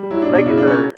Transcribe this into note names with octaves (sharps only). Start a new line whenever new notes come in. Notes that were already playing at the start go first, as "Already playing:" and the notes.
Already playing: G3
F#3 E4
D4
B2
D4
C#3 E4
D4
F#3 C#4